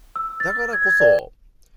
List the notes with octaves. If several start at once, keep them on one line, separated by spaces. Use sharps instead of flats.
E6
A6
G#6
D5